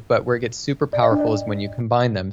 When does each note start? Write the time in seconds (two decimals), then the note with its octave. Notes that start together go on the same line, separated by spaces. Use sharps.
0.93 D5
1.02 D#5
1.11 D4
1.20 D5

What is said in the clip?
But where it gets super powerful is when you combine them.